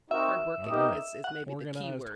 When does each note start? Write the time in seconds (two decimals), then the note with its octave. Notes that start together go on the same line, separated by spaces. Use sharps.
0.11 C4 D#4 F#4 A#4 E5
0.68 B3 D#4 G4 A#4 D#5
1.24 F#5